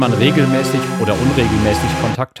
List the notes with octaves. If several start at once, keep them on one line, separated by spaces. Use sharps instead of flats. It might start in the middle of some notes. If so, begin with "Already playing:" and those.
Already playing: C3 F#3 C4
E5
G#5
D#2 C#3 E3 C4 G#5
G#5